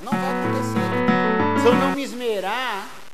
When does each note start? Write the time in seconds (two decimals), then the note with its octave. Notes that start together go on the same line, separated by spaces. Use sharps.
0.12 F#3
0.28 B3
0.44 A2
0.59 A2
0.76 F#3
0.92 B3
1.08 F#3
1.24 A3
1.39 G2
1.56 C#4
1.72 F#3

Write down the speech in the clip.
não vai acontecer. Se eu não me esmerar,